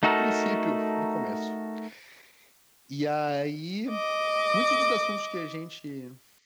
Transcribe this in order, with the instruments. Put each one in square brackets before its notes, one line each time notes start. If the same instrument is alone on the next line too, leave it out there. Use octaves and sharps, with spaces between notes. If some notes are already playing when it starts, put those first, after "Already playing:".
[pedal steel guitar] A3 D#4 F#4 A4 A#4
[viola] D#5 D6